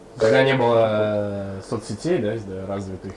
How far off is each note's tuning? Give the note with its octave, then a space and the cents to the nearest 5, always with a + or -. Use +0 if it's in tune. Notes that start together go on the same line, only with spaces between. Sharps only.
A4 +0 C#5 +0